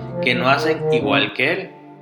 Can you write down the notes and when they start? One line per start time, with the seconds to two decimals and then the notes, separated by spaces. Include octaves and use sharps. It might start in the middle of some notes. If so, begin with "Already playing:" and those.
Already playing: C2 C3 F#3 A#3
0.10 F3
0.28 F3
0.45 F3
0.51 D#3
0.75 D#3
0.98 C2 A#2 C#3 G#3 C#4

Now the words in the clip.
que no hacen igual que él.